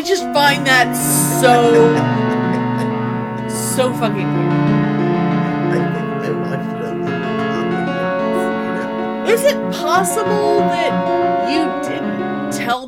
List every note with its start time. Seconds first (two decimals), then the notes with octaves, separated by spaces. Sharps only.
0.03 F4
0.19 B3
0.35 D3
0.51 F#3
0.66 F4
0.83 B3
1.00 D3
1.15 F#3
1.31 F4
1.47 B3
1.63 D3
1.79 F#3
1.95 B2
2.11 A3
2.28 B2
2.43 F#3
2.59 B2
2.75 A3
2.91 B2
3.07 F#3
3.23 B2
3.38 A3
3.55 B2
3.70 F#3
3.87 D3
4.03 G#3
4.18 D3
4.34 F3
4.50 D3
4.67 G#3
4.83 D3
4.99 F3
5.14 D3
5.31 G#3
5.47 D3
5.63 F3
5.79 C#3
5.95 A3
6.11 C#3
6.26 F3
6.43 C#3
6.59 A3
6.75 C#3
6.90 F3
7.07 C#3
7.23 A3
7.39 C#3
7.55 F3
7.71 F#4
7.87 C#4
8.03 F#3
8.19 A3
8.35 F#4
8.51 C#4
8.67 F#3
8.82 A3
8.98 F#4
9.14 C#4
9.30 F#3
9.47 A3
9.63 F#3
9.79 F4
9.95 F#3
10.10 C#4
10.26 F#3
10.43 F4
10.58 F#3
10.74 C#4
10.90 F#3
11.06 F4
11.22 F#3
11.39 C#4
11.55 F#4
11.71 D4
11.86 C#3
12.03 G#3
12.19 F#4
12.34 D4
12.50 C#3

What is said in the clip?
just find that so so fucking weird I think I watched it a hundred times. You know. Is it possible that you didn't tell